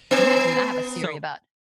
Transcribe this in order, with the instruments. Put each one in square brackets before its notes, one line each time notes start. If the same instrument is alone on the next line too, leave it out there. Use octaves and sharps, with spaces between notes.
[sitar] B3